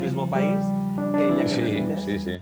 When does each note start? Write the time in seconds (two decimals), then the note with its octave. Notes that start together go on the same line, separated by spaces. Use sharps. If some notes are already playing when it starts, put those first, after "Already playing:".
Already playing: E2 C#3 E3 F3 G3 F4
0.36 G3 G4
0.98 D4
1.14 D4
1.29 E3 E4
1.76 E2 E3 G3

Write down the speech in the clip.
mismo país. eh, ya que Sí, repites. sí, sí.